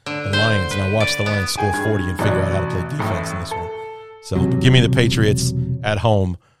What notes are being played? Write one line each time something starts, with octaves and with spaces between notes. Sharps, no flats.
D3
C5
B4
D5
B3
G#4 G5 G#5
G2 G#6
A1 B2 D5 F#6
A1 A2
A4
E1 C#2 C3 F#3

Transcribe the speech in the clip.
the Lions. And I watched the Lions score 40 and figure out how to play defense in this one. So, but give me the Patriots at home